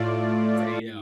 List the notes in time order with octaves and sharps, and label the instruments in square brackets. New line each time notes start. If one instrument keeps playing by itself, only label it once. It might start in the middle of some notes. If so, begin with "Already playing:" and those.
Already playing: [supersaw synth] A2 A3 F4 D5